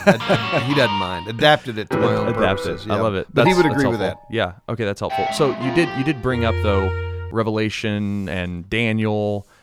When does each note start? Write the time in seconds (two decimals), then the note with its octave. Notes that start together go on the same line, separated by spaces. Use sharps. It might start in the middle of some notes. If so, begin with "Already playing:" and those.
0.21 G3 A#3
0.43 C#4 F#4
0.70 D#2 A2
0.84 A#4
1.91 C3 E3
3.45 D5 D#5 G#5 A#5
5.10 E5 G5
5.27 G#3 E5
5.61 C4 F4
5.83 G4
6.30 F2 A#4